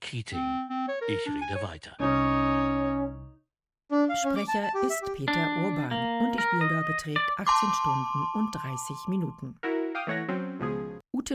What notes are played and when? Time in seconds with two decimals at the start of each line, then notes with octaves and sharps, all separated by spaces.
0.33 C4
0.69 C4
0.88 C#5
1.02 A#4
1.26 D4
1.41 G#5
1.55 C#5
2.00 C2 C#4 D#4 C#5
3.92 D4
4.09 F5
4.24 C#4
4.36 D6
4.48 A5
4.63 A5
4.75 G4
4.90 E5
5.02 G4
5.28 D4
5.91 A#3
6.38 A#4
6.61 D#5
7.16 D5
7.47 A5 C6 D6
9.63 E4 F#4 A#4
9.95 F5 G5 D6 D#6 F6
10.07 E3 A3 C#5 F#5 A#6
10.28 F#3 C4 C#4
10.59 C#2 B2 F3 G#4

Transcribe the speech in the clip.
Keating. Ich rede weiter. Sprecher ist Peter Urban und die Spieldauer beträgt 18 Stunden und 30 Minuten. Ute